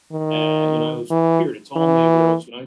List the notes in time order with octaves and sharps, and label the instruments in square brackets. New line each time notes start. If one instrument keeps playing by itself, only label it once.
[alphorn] D#3
E3
E3